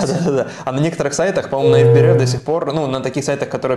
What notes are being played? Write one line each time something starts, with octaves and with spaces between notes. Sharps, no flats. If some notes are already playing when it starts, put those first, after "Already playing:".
B2 A#4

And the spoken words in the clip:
Да, да, да, да. А на некоторых сайтах, по-моему, на FBRF до сих пор, ну, на таких сайтах, которые